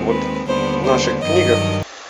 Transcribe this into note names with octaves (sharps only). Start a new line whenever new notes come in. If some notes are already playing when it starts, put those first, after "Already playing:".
Already playing: D#2 D#3 G#3 C4
B4
D#2 D3 G3 B3 C5
C5
G2 D#3 F#3 D#5